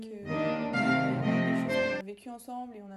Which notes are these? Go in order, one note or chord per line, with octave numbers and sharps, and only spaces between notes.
D#2 D#3 A#3 D4 D#5
C3 D#3 A3 C4 F5
C3 F3 A3 C4 D#5
D4 C5